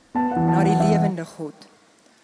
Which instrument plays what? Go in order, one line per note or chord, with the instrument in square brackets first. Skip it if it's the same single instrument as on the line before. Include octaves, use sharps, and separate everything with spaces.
[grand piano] B3 A5
F#5
E3
A5
E3
F#5
E3 E5